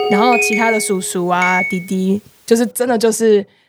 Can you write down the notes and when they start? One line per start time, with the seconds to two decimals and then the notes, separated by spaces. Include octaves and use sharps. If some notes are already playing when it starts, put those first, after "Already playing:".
Already playing: G#4 F#5
0.11 C#7
0.32 D#7
0.53 C#7
1.42 C#7